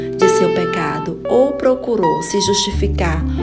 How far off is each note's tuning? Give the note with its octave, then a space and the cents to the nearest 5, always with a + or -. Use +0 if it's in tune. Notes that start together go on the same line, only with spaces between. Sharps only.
A4 +0
C#5 +30
A#5 +35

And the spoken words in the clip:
de seu pecado ou procurou se justificar